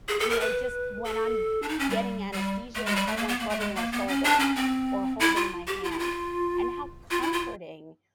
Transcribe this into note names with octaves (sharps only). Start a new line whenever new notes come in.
G#4
A4
A#4
B4
A4
D4
D#4
C#4
G3
G3
A3
G#3
G3
A3
A#3
B3
A#3
A3
G#3
A#3
B3
C#4
D4
C#4
C4
E4
F4
G4
F4
E4
F4
F4
E4
F4